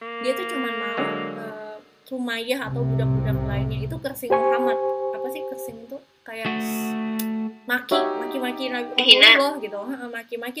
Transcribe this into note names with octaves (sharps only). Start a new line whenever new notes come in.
A#3
D3 F#3 G#3
C2 A2 C3
G4 C5 G#5 C#6
A3 F#4
D#4 F#4 G4 C#5 E5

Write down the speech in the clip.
dia tuh cuman mau uh, Sumayyah atau budak-budak lainnya. Itu kersing Muhammad. Apa sih kersing itu? Kayak maki maki-maki Nabi Rasulullah gitu. Maki-maki